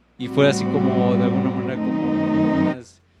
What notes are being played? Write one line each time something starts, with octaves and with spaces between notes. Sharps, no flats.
A2 G3 C4 F#4
F#2 D#3 A3 C4 D#4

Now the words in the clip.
y fue así como de alguna manera como unas